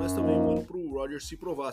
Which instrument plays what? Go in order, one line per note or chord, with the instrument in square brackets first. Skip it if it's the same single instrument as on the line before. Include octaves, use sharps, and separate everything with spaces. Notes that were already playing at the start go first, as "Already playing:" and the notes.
Already playing: [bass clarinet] F#2
[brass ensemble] F3 A#3 D#4